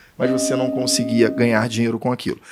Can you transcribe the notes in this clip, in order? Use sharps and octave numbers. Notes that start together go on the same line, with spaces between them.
C4 C#4 G4 D#5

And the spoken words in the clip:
mas você não conseguia ganhar dinheiro com aquilo.